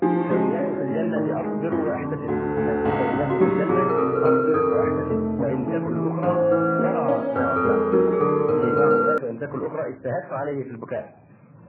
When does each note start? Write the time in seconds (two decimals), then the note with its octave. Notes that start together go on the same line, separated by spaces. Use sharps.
0.02 F3 D4
0.20 G4
0.31 G#3 F#4
0.60 C#4
0.88 A2
1.16 D#3
1.43 G#3
1.71 F2 F4
2.00 D3
2.28 D2 F#4
2.57 D2
2.85 C#2
3.13 C#2
3.30 F#4
3.40 F#3 G4
3.69 C2 G#4
3.89 A#4
3.98 C3 A4
4.16 B4
4.25 C3 A#4
4.54 F2 A4
4.82 F1
5.10 A3
5.39 C#3
5.66 E3
5.95 E3
6.23 A1 C5
6.51 E3 B4
6.79 A#3
7.08 C#4
7.36 F2 B4
7.56 A4
7.64 G#3 A#4
7.92 F#3 A#4
8.13 G#4
8.20 D3 A4
8.48 B1 A#4
8.63 B4
8.77 G#3 A#4
8.91 B4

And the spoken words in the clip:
فإن يك في الجنة أصبر وأحتسب. فإن يكن في الجنة أصبر وأحتسب وإن تكن الأخرى ترى ما أصنعت وفي بعض الروايات وإن تكن الأخرى اجتهدت عليه في البكاء.